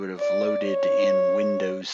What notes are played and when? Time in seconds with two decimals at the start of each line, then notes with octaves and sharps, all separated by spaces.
0.19 D5
0.65 C#5